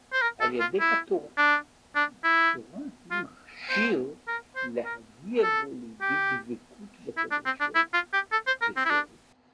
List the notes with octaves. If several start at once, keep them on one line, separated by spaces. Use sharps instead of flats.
C5
A#4
A4
F4
E4
D4
D4
E4
F4
C5
A#4
C5
A#4
A4
G4
E4
D4
C4
D4
E4
F4
G4
A4
C5
A#4
C4
E4
D4